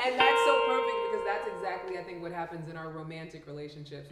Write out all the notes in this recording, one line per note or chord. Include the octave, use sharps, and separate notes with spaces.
A#4 C5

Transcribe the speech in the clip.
and that's so perfect because that's exactly, I think, what happens in our romantic relationships.